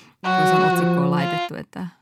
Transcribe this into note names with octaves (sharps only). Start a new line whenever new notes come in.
F#3 F#4
F3
F4